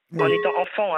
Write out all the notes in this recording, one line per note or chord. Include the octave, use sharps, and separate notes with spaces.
G#4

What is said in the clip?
en étant enfant.